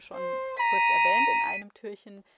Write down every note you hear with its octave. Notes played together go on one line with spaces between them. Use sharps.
C5
A#5 B6 D#7